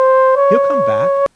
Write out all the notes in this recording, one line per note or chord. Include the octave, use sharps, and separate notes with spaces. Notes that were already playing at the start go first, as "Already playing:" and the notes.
Already playing: C5
C#5